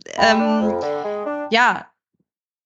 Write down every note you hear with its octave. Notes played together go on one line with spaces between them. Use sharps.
G#3 G5 B5
D4
F2
D3
G#3
D4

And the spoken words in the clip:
Ähm, ja,